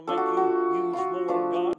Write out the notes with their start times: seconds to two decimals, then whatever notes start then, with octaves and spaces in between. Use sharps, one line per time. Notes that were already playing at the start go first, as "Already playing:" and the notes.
0.07 A3 D4 F4 A4
0.17 F#4
0.37 F#4
0.93 F4 F#4
1.28 F3 A3 D4 F4